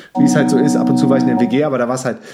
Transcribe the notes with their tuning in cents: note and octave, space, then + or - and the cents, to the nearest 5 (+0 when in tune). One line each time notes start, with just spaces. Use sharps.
F#3 -10 B3 +0 D#4 +0